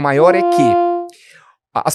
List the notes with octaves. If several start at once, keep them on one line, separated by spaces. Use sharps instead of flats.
F4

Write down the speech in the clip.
maior é que as